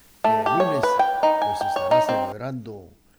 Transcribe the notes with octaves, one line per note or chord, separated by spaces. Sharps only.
A3
G4
C#5
B4
G5
D#4
G#5
G5
C#5
D#4
C4